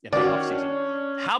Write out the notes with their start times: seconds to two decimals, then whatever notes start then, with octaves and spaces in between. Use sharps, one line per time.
0.13 D#3 C#4 F#4 D5
0.51 C#4 D4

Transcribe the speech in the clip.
in the offseason. How